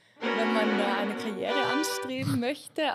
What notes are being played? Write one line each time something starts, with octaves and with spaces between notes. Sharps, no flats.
A#3 B3 C#4 D4 F#4 A#4
G4 B4 D5